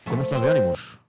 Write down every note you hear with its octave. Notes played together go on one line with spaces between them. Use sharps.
F2 F3 A3
C4